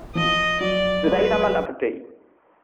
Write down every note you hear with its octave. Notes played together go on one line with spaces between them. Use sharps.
F3 D#5
F#3 D5
G#3 B4
F#3
G#3